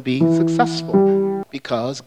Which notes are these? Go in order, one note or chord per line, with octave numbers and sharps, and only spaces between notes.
E3
G3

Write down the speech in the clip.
be successful because